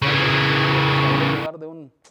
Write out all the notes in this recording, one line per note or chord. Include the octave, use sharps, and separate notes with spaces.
C#3 E3